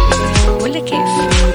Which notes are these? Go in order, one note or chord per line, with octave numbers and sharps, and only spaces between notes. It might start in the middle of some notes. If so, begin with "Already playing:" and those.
Already playing: B5 C#6
G#3
B2
B2
F#3 A5 B5
F#3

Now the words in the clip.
ولا كيف؟